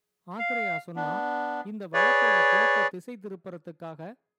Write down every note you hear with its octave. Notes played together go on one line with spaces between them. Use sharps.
F5
B3 D4
G#4 B4 C#5 D5